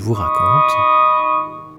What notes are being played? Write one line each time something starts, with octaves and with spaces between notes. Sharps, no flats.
D#5 B5 C#6 D#6